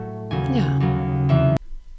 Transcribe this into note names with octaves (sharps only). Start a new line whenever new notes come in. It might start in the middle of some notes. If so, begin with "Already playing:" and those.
Already playing: A2 F#3 A3
D#2 C#3 F#3 G#5
D#2 C#3 F#3
E2 C3 E3 E5